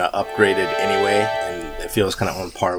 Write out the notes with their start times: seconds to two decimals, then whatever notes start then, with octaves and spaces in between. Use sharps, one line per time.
0.22 A4 D5 E5 G5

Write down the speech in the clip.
of upgraded anyway, and it feels kind of on par